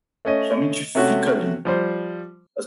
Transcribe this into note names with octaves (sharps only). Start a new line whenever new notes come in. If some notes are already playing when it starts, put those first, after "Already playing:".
A3 C#4 D#5
C3 A3 C#4 F#4
F3 G3 C5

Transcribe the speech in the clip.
sua mente fica ali. As